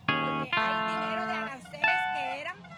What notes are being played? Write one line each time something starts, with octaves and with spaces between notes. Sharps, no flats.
D#2 C#4 G#4
A3 F4
F#5 A5